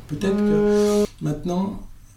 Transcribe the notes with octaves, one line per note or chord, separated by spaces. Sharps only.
G#3